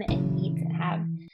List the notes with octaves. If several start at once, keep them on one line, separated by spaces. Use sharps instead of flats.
A#2 C#3 E3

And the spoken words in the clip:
and meet and have